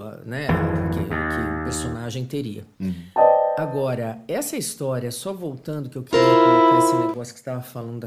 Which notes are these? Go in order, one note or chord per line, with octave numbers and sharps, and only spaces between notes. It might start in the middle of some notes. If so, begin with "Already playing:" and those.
G#1 F2 E3
D#2
B4 C5 D5 D#5 G5 A5
E4 F4 A#4 C5